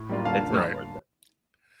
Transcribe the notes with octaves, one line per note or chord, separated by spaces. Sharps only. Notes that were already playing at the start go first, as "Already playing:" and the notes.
Already playing: A2
G3 A#3 D4 F4
D3 F5 A5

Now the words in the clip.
It's not Right. worth it.